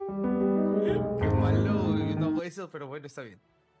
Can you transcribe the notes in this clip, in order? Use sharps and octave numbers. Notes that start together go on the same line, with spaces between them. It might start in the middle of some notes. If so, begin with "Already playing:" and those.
Already playing: G4
G3
B3
G3
D#4
G#3
B1
G#3
G#1
G#2
A#3
G#2
D#3
D#3
D#3